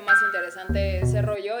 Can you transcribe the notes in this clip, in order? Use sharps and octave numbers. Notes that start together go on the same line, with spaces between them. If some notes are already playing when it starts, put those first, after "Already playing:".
E6 F6 G6
D#2
B2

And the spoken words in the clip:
más interesante ese rollo